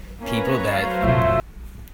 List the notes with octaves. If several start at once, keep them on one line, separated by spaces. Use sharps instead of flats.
A#3 C#4 B4 C#5 A#5
F#3 A3 C5 F5
F1 A#2 F4 E5